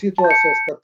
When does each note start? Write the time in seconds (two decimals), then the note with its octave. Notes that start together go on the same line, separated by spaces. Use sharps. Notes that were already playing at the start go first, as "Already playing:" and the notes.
0.18 A5
0.24 G6
0.31 C#7